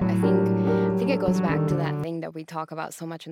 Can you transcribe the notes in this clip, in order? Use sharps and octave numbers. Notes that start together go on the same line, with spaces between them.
A2 F#3
G3 D4 G4 A#4
A2
G3 D4 G4 A#4
G3
D4 A4
F#3 G3
D#3 D4 A4
D3 F#3